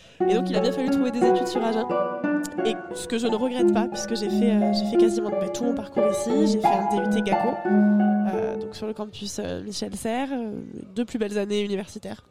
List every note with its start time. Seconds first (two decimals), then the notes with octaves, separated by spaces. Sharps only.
0.20 F#3 F#4
0.54 A4 C#5 G#5
0.87 C#4
1.21 F#4 B4
1.55 B3 G#4
1.89 B4 D5
2.24 D4
2.58 F#4 C#5 F5
2.91 B4
3.24 F5
3.29 A5
3.58 G#3 F4
3.92 B4 D5 G#5
4.26 G#3 F#4
4.61 C#5 F5 G#5
4.94 F4
5.28 G#4 D5
5.63 C#4
5.96 G#4 D5
6.30 G#3 A4
6.64 F5 G#5 B5
6.97 G#3 B4
7.32 D5 F5 A5
7.65 G#3 F#4
7.99 C#5 F#5
8.33 A4